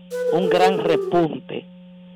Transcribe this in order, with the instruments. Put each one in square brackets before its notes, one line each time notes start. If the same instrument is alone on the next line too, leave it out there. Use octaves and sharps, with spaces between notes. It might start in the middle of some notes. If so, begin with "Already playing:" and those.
[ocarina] B4
A#4
A4
A4
G#4
G4
F#4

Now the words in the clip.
un gran repunte